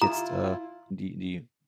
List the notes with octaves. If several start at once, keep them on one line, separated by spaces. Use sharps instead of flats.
E4 F4 A#5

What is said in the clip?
jetzt äh, in die, in die